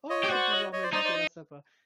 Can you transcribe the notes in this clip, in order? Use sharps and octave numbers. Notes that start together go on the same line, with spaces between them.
C#5 D#5
G4
F#4 C5 D5
C#5 D#5
C#5 D#5
C5 D5
D#4 C5 D5
C5 D5